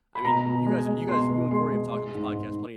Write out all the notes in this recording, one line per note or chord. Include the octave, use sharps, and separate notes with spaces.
B5
B2 A#5
B2
G#3
G#3
B2 C6
B2
G#3 C6
G#3
G#3
G#2
G#2